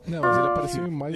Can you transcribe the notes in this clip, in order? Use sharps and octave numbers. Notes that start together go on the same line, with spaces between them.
F4 D5